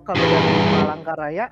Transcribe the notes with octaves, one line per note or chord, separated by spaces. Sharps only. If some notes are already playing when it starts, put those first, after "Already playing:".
E2 G2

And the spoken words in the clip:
kalau dari Palangkaraya